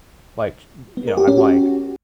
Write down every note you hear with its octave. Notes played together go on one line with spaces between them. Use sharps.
B3
A#4
G4
C#4
F#4